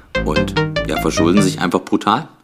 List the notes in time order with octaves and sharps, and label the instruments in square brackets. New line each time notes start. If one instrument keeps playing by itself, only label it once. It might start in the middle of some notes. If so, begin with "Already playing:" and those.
[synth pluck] A1 C5
G2 C5
D#3 A#4
A1 D5
A1 F5
G2 D#5
D#3 D5